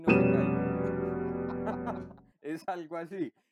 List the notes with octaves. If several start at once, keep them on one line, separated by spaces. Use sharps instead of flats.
F1 B2 G3 C#4 D#7 E7